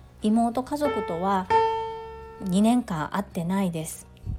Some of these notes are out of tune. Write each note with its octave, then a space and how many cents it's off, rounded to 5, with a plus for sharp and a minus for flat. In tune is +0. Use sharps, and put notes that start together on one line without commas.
A4 +10
A4 +30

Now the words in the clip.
妹家族とは 2年間会ってないです。